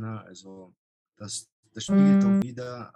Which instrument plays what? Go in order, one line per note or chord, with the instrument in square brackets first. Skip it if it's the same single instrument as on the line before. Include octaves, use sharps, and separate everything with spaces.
[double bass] G3